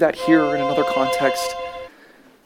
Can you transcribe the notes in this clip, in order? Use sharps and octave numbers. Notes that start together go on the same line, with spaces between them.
C5 F5